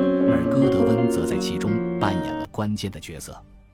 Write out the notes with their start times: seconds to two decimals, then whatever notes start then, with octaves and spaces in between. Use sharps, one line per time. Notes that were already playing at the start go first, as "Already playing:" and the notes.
Already playing: F#3 C4 C#4
0.20 C#4
0.28 A#2 C4
0.45 C#4
0.62 C4 F#4
0.80 A#3
0.98 F4
1.32 F#3
1.67 F3
2.02 D#4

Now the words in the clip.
而戈德温则在其中扮演了关键的角色。